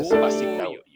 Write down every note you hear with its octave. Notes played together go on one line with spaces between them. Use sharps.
A3 D4 A4 D5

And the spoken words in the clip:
es básica,